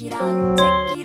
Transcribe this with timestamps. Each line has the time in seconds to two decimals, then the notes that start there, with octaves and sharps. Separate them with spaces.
0.20 F#3 C4
0.58 C#5 C6